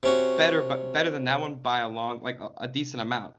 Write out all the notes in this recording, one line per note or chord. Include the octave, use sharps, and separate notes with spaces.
C3 C#4 F#4